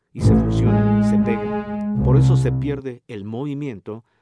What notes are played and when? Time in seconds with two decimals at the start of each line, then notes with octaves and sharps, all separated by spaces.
0.18 A1
0.66 G#3
1.21 G#3
1.96 C2